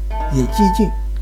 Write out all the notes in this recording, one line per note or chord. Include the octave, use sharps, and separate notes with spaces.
A3
D#3
B2
C3
A3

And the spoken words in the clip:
也寂静，